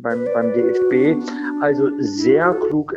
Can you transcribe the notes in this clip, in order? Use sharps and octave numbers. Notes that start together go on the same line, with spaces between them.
B4
D5
B4
F#4
F#4
D4
B3
D4
E4
F#4
F#4
A4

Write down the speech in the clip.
beim, beim DFB. Also sehr klug